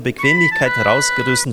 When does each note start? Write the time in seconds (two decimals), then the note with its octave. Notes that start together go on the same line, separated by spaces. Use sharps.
0.19 C#6
0.23 B5
0.37 B5
0.51 A5
0.65 B4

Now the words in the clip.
Bequemlichkeit herausgerissen